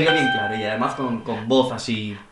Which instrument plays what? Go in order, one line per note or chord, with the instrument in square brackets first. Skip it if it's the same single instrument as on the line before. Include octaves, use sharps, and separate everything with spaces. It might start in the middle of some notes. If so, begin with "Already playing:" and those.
[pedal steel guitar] G5